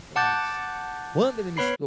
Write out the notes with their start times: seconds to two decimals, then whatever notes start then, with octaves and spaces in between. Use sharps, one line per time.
0.16 F#5 A5 D6 F#6 G6 A6
1.57 B3 B4 C#5 B5 C7